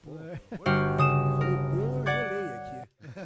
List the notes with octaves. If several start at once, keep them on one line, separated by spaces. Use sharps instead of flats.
G1 F#4 G4 F5 F6
C#3 D#6 E7
A#4
D5 F#5 D6 G#6